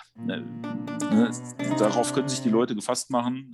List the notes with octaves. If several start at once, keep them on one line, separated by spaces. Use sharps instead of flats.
A#2
D4
D4
D4
B2 C#4
C3 D4
D#4
D4
C3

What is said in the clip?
Ne, ne, darauf können sich die Leute gefasst machen.